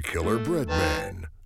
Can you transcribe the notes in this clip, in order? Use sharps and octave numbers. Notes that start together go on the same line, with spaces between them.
A3
D#3 B4 G5 A5